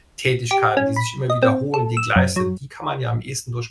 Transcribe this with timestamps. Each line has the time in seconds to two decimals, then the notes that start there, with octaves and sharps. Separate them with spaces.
0.51 G4
0.77 C#4
0.96 B5
1.30 D#5
1.43 C4
1.74 A4
1.97 E6
2.16 F#2
2.36 F#3